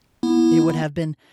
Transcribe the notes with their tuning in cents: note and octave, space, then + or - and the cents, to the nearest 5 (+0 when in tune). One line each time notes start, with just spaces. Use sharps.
B3 -20 E4 +0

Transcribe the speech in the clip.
It would have been